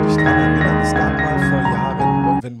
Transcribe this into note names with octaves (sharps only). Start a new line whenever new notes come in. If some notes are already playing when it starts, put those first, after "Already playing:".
Already playing: D#2 D#3 G#3
A#6
D#2 G#6
D#3 G#3 A#6
C#2 G#6
A#6
C#3 F#3
G#6
C#2 A#5
C#3 F#3 G#5
G#5